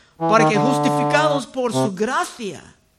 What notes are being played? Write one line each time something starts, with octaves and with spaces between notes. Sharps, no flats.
E3
D#3
D3
C3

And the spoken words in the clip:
para que justificados por su gracia,